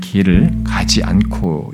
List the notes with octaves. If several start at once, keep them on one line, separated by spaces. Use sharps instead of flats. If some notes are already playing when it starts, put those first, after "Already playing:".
A#1 A3